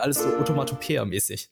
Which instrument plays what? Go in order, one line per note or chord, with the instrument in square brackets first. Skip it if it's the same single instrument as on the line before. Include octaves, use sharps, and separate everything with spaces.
[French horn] A#3 [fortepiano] D4 F4 A4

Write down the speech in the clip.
alles so Automatopäer-mäßig.